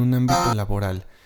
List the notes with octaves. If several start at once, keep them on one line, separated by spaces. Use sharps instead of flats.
F3 C4 D#4